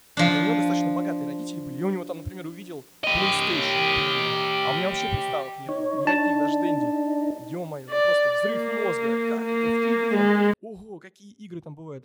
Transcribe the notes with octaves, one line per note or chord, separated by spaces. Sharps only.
F3 D4
G4 D#5
D#4 C#5
D4 D#4 A5
D5
A#3
A#3
G#3